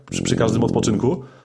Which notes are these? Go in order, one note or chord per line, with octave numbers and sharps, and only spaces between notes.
F1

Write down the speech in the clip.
Przy, przy każdym odpoczynku.